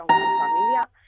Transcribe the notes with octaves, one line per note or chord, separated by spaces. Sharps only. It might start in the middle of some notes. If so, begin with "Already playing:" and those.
A#5